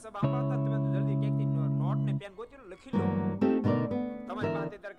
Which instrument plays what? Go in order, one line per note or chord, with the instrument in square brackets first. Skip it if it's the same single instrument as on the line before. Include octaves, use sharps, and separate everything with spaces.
[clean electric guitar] C#2 C#3 E4 C#5
[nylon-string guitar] D2 G2 E3 F#3 A#3
A3 C4 D#4 F4 G4 A4
B2 D3 D#4 A#4 D5
B3
D3 E3 A#4 E5